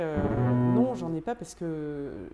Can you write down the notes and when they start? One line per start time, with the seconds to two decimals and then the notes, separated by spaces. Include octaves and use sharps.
0.17 G2
0.23 G#2
0.30 A2
0.37 B2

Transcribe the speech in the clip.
Euh, non, j'en ai pas parce que.